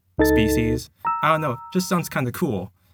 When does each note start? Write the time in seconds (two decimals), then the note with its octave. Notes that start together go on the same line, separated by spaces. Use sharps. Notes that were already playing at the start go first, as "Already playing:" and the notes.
0.18 C#2 D#4 A4 A6
1.05 A#5 E6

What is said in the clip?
species. I don't know, just sounds kind of cool.